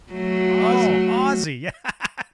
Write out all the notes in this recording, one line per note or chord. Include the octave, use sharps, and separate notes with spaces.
F#3 A3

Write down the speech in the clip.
Ozzy. Oh, Ozzy.